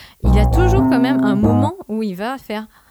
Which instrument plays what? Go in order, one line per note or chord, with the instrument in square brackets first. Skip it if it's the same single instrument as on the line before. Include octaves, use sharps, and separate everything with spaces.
[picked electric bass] B1
A1
C3
G#2